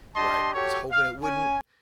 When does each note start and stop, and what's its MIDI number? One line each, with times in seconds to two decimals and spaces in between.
0.16 0.52 62
0.16 0.52 67
0.16 0.52 75
0.16 0.52 81
0.16 0.52 84
0.54 0.79 66
0.54 0.79 67
0.54 0.79 69
0.54 0.79 73
0.90 1.12 77
1.23 1.59 61
1.23 1.59 80